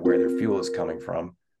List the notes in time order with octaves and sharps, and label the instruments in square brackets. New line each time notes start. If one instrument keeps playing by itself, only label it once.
[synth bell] C4 F4 A#4